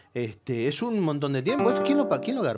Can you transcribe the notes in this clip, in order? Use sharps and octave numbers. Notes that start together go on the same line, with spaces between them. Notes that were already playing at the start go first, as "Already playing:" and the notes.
F4
G3
D4
A#3